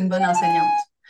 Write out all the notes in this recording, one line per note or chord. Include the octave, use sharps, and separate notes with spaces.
C#5
G5
F5
A5
G#5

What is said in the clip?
une bonne enseignante,